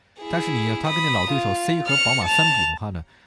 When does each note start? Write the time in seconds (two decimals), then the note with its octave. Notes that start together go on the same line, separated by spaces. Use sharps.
0.21 E4 G#4
0.87 B5 D#6
1.31 F4
1.87 F6 C#7
2.25 A5 F7